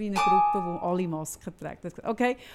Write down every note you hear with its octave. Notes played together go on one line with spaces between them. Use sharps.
G#5 A5 D6 D#6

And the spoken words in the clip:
in eine Gruppe, wo alle Masken habe ich gesagt, okay.